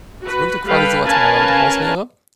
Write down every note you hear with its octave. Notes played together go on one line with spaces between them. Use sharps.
F#4 B4
G3 A4 B4 F5 G5
C#4 A#4 B4 F5 G#5 A5